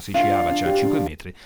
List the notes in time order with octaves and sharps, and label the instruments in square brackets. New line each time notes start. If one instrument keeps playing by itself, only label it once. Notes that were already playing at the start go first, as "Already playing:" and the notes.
[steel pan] D4 [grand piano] F4 F5
[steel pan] D5
D4
G4
D4